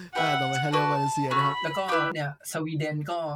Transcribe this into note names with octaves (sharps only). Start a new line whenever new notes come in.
G4 B4 E5 F#5
F#4 B4 D5 A5
A3 C#4 F#4 B5
E4 B4 D5 G5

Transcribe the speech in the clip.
อ่าต่อไปไทเรลมาลาเซียนะครับ แล้วก็เนี่ยสวีเดนก็